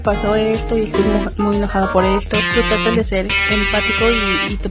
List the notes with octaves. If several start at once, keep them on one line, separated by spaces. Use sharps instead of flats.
D3 D#3 A#3 G#4
G3 C4 E4 F#4
G#4 A4
D4
D#5
D#4 A#4 C#5 D5
D#4 G#4 B4
F3
G3